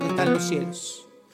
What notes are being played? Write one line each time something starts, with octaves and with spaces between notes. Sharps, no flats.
C#4
F#3
C#3
B3
F3